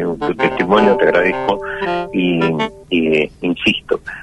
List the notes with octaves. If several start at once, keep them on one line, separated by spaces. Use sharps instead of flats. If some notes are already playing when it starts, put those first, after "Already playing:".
Already playing: A3 E4
D3
C3
C3
B2
B2 G4 D5 A5
C3
G3
F3
G3
A3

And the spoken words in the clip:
tu testimonio, te agradezco y, y insisto,